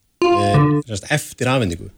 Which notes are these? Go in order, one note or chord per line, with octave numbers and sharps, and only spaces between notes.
F4
D3